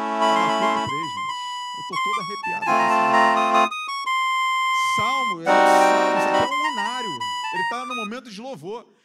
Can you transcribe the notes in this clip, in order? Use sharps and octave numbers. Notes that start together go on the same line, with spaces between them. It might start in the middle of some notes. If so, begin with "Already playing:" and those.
Already playing: A3 C#4 E4
B5
C6
B5
C6
B5
C6
B5
C6
B5
C#6
C6
D6
C#6
A5
A5
A3 C4 F4 G#5
A#5
A5
A#5
D#6
D#6
D#6
C#6
C6
G3 C4 D#4 F#4 F#5
G5
A5
B5
C6
A#5
B5
A#5
B5
B5
A5
A#5
D6
D#6